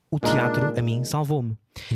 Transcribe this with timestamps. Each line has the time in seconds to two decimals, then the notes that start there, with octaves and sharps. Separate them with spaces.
0.23 A#2 G#3 D4 D#4 A#4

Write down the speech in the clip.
O teatro, a mim, salvou-me.